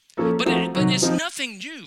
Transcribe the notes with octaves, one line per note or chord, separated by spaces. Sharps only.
F3 A#3 C#4 A4
F3 A3 C4 F#4 A#4
C3 D#3 F#3
F3 C4 D#4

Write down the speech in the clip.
But, it, but it's nothing new.